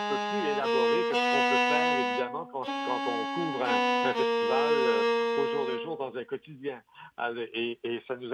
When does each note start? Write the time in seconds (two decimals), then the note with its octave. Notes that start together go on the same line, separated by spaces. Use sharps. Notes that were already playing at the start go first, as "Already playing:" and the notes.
Already playing: G#3
0.62 A#3
1.12 B3
2.64 C#4
3.64 B3
4.14 A#3